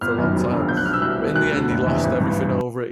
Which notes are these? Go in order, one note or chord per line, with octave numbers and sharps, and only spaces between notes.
G1 F6
F#2 D#3
F1
F2 D3
B1 G6
F#6
B2 F6
E6
C2 F#6
B2
D2 F#6
D3
F#1
E2 C3
G#1
G2 E3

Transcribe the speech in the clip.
for a long time, but in the end, he lost everything over it.